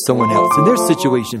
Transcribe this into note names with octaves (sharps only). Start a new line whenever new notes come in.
A2
C6
F3 A3
C6
A2 D6
F3 A3
F#3